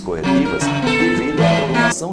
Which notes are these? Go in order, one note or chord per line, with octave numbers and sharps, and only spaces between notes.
C3 F#3
A#4
C#3
B3 A4
G#2 E3
A3 A#3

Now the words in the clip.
corretivas devido à programação